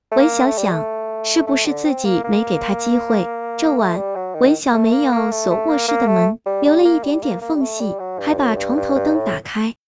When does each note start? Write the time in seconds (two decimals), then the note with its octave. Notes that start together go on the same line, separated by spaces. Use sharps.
0.12 A3
0.19 A#3
0.45 A3
0.58 G3
0.72 A3
1.47 A3
1.66 D3
1.85 C4
2.05 A#3
2.24 A#3
3.77 A3
3.97 G3
4.16 F#3
4.35 D#3
4.73 A3
4.92 A#3
5.12 A#3
5.31 A3
5.50 A3
5.69 A#3
5.88 A#3
6.07 A3
6.46 G3
6.65 G3
6.85 A#3
7.04 G3
7.23 A#3
7.42 A#3
7.55 G3
7.62 A3
7.81 G3
8.00 F#3
8.19 G2
8.38 F#2
8.57 G2
8.77 G2
8.95 G2
9.15 A2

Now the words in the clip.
文晓想，是不是自己没给他机会？这晚，文晓没有锁卧室的门，留了一点点缝隙，还把床头灯打开。